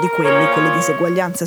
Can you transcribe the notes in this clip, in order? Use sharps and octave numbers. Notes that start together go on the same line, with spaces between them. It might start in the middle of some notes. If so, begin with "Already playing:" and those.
Already playing: A#4
A#2 F3 C#5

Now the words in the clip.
di quelli con le diseguaglianze